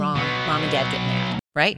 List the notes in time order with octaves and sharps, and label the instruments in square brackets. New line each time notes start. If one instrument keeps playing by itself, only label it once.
[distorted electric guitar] F#3 B3